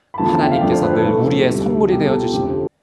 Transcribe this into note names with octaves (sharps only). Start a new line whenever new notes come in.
B5
E2 D3 F3 A3 A5
A5
G5
E5
F5
F2 D3 F3 A3 D5
C5
B4
A4
B1 A2 F3
D2 C3 G3
C2 B2 G3 G4
G4
A4
F4
F1 F2 D3 A3 G4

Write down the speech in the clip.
하나님께서 늘 우리의 선물이 되어 주시는